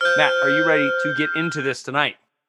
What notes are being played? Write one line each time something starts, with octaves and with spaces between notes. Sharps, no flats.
C5 F6 G6